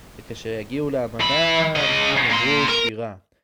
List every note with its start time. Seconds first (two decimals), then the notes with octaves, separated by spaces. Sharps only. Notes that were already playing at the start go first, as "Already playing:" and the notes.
1.20 E3 B5
1.76 C#3 D#5
2.31 A#3 C6
2.69 A#4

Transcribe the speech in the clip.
וכאשר יגיעו לאמנה יאמרו שירה